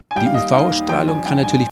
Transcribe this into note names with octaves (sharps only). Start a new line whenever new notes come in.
G#5
G3 G5
F5
D#2 D#5
D#3 F5
D#2
F3 G5
G1 G#5
G2 G5
G1 G#5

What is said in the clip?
Die UV-Strahlung kann natürlich